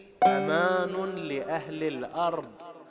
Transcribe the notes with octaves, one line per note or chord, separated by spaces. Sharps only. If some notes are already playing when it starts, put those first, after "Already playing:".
G3 F#5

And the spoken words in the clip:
أمان لأهل الأرض.